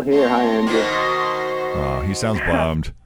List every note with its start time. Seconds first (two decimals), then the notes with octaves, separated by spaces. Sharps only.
0.11 A3 C4 D4 C#5 C6 A#6
0.67 B2 D#3 A#3 F#4 C5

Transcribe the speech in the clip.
here. Hi, Andrea. Oh, he sounds bummed.